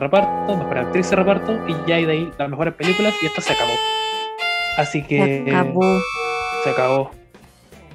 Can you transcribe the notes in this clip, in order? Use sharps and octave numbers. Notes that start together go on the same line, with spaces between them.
F2 B3 G#4 B4 D5 G#5
G#4
A4
F5
B3 D4
B4 C#6 D6 E6
A#4 F#5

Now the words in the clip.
reparto, mejor actriz de reparto, y ya hay de ahí las mejores películas, y esto se acabó. Así que. Se acabó. Se acabó.